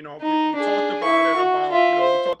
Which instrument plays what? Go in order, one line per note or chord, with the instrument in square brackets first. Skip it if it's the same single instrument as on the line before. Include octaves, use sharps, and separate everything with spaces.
[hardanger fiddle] D#4
D4 G#4
E4 C#6
F#4
F4 E5
C5